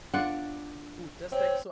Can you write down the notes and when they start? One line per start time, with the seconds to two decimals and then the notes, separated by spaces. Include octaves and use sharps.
0.14 D4 F4 D5 F#5
1.32 C4 C#5